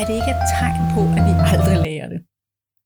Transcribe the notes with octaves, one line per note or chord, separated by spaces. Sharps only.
E2 E5
E2 F5
E2 G5
E3
E3
E3
F2 F5
D3 E5
F3 D5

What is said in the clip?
at det ikke er et tegn på, at vi aldrig lærer det.